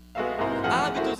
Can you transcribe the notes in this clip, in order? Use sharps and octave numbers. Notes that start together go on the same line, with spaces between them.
G#3 B3 F#4 A4 E5 F5
G#2 C3 A#3 E4 C5 A#5
A1 A2 F3 G#4 F#5 F6
D#3 A3 E4 F#4 C5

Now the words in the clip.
Hábitos